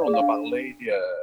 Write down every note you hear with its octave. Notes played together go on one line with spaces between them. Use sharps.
D5
G#4
F5
D4